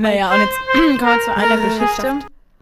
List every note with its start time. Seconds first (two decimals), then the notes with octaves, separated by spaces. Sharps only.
0.31 C5
0.69 C5
1.05 A#4
1.42 A#4
1.79 G#4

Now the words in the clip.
Naja, und jetzt kommen wir zu einer Wirtschaft. Geschichte,